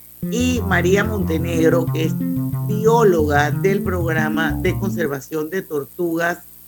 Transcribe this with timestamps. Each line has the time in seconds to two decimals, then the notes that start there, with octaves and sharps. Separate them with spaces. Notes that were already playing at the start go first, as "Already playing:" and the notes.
0.23 F3
0.40 F2
0.57 F2
0.72 C3
0.89 F3
1.05 F2
1.22 F2
1.38 C3
1.54 C4
1.71 C3
1.87 C3
2.04 F3
2.20 C4
2.36 C3
2.53 C3
2.70 F3
2.86 D#3
3.03 A3
3.19 F2
3.36 C3
3.52 D#3
3.69 A3
3.85 F2
4.00 C3
4.18 A3
4.34 D4
4.50 C2
4.67 A#2
4.82 A3